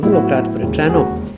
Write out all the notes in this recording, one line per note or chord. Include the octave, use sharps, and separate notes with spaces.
A2 F#3 B3 E4
F#4
F#4
E1 D#2 C#3
G#4
F#4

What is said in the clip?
Vrlo kratko rečeno,